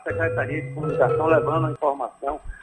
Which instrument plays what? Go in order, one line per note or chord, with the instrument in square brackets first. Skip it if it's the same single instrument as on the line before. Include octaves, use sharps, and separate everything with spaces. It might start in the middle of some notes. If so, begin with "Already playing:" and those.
[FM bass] G#2 [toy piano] B4
[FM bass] A2
A#2
C#3
[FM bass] D#3 [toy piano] A#4
[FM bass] D3 [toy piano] B4
[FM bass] C3
[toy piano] A#4
[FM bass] A#2
[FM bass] B2 [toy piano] A#4
[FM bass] C#3
[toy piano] A#4
[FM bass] C3